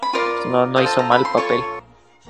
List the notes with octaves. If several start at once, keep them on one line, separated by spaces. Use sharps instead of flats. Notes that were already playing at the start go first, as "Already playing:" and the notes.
B5
F4 A#4 D5 C6
F4 A4 C5 D#5
A5
A#5
B5
C6
F4 A4 C#5 C#6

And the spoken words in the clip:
Pues no, no hizo mal papel.